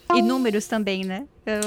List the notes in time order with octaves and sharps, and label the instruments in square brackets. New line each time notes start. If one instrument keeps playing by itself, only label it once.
[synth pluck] F4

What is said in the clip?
E números também, né?